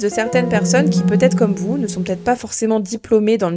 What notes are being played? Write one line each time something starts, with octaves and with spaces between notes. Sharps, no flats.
F4 F5
B4
F3
A#4
F#3 A#4
A#3
A#3 G#4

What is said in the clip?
de certaines personnes qui, peut-être comme vous, ne sont peut-être pas forcément diplômées dans le